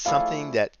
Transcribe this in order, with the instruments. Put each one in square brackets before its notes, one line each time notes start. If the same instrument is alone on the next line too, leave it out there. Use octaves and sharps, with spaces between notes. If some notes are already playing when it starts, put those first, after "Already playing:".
[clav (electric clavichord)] F3 A3 E4 G#4 D5 [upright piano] F5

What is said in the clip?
something that